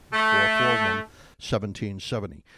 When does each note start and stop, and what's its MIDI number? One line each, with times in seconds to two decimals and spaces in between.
0.13 0.97 57